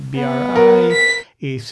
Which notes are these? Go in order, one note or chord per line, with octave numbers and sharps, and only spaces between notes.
B3
A#4
B6